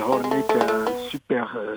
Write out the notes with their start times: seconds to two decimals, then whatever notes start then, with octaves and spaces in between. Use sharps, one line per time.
0.12 G#3
0.24 G#3
0.31 A3
0.49 A3
0.61 G#3
0.68 A3
0.87 B3